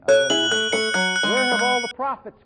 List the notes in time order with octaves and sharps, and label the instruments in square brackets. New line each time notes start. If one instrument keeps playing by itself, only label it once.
[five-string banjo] A4 C#5 [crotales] F#6
[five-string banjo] E4 G#4 [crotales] F#7
[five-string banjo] A3 [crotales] F#6
[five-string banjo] A3 [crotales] C#7
[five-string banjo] F#3 [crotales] F#6
[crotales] F#6
[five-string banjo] G#3
[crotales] C#7
[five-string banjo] G#3
[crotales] F#6